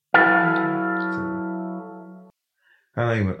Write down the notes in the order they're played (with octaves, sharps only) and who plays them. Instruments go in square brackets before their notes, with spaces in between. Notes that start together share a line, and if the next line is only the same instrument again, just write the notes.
[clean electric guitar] F#3 E4 A4 B4 F5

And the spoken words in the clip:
Okay. I'll tell you later. I'm not even.